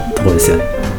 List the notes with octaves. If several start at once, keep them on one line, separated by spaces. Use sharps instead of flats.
A#3
A4
A#3
C4
G#4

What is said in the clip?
ところですよね。